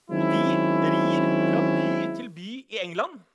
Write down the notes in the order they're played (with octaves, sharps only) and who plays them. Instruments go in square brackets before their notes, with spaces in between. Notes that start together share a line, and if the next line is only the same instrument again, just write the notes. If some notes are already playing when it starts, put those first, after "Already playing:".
[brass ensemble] D#3 F#3 G#3 C4 C#4 E4